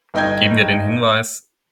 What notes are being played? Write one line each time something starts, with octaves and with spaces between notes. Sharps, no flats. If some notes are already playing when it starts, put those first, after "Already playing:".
G1 D#4 D#5 G5 G6 G#6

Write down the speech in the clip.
geben wir den Hinweis,